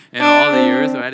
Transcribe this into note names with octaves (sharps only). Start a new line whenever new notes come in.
D4
C4